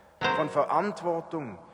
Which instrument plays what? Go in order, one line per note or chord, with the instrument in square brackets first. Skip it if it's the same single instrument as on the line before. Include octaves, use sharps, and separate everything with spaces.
[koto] F#3 A#4 C5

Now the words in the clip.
von Verantwortung,